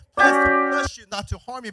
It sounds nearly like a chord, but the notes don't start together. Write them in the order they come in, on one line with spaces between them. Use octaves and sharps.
D5 G4 C#4 F#4